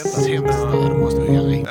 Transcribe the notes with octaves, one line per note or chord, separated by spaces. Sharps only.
G4
C#3 G#4
C#2 G#4
C#3 A#4
C#2
C#3